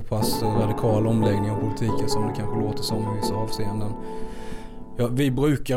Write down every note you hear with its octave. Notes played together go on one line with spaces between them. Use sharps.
C#2 C#3 F#3 B3 D4 A4 A5
A4 A5
G#4 G#5
C#2 C#3 F#3 B3 D4
C#2 C#3 F#3 B3 D4
C#2 C#3 F#3 B3 D4 A4 A5
C#3 G#3 C#4
C#3 G#3 C#4 B4 B5
A4 A5
G#4 G#5
C#3 G#3 C#4 F#4 F#5
C#3 G#3 C#4
A2 F#3 B3 A4 A5
B4 B5
A2 F#3 B3 A4 A5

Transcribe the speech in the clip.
pass radikal omläggning av politiken som det kanske låter som i vissa avseenden. Ja, vi brukar